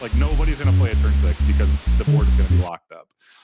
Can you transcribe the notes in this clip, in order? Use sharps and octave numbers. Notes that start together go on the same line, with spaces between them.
C#2
F1
F#2
C#2
C#2
A#1
D3
B1
F2